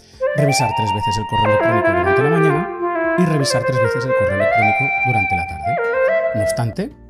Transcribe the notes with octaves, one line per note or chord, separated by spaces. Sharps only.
C5
D5
E5
G5
A5
A#5
A#5
A#5
A#5
C5
E4
F4
E4
F4
G4
A4
G4
F4
F4
E4
F4
D5
C5
C5
C5
A#4
C5
D5
E5
F5
G5
F5
A#4
C5
E5
E5
E5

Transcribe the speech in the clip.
revisar tres veces el correo electrónico durante la mañana y revisar tres veces el correo electrónico durante la tarde. No obstante,